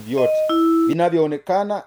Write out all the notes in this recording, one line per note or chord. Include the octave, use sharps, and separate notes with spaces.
D#5
E4